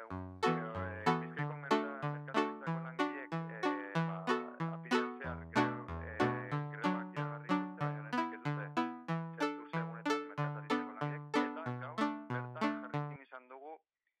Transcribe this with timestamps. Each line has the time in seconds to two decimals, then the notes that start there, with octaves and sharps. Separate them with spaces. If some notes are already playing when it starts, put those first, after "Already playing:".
0.10 F#2
0.43 E3 B3 F#4 A4
0.75 F#2
1.06 E3 B3 F#4 A4
1.39 D3
1.71 A3 D4 F#4 A4
2.03 D3
2.34 A3 D4 F#4 A4
2.67 E3
2.99 D4 F#4
3.32 E3
3.63 D4 F#4
3.95 E3
4.27 B3 F#4 A4
4.60 E3
4.91 B3 F#4 A4
5.24 E2
5.55 B2 A3 D4 F#4
5.88 E2
6.20 B2 A3 D4 F#4
6.52 D3
6.84 F#3 D4
7.17 D3
7.49 F#3 D4
7.81 D3
8.13 B3 E4
8.45 D3
8.77 B3 E4
9.08 E3
9.40 D4 A4
9.73 E3
10.06 D4 A4
10.38 D3
10.70 B3 D4 A4
11.01 D3
11.34 B3 D4 A4
11.66 B2
11.98 A3 D4
12.30 B2
12.61 A3 D4
12.94 D3